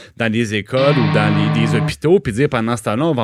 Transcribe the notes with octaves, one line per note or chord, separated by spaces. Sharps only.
D3 D#3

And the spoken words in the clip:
dans les écoles ou dans les, les hôpitaux, puis dire pendant ce temps-là, on va